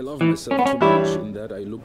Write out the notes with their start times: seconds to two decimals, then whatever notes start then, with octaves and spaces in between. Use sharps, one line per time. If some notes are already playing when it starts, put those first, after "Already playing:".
0.21 E3
0.51 C#4
0.59 B3
0.66 C#4
0.81 E3 G3 D4 E4 G4 C#5